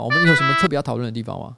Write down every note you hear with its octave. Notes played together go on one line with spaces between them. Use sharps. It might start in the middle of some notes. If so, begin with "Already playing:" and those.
D5
B4
E4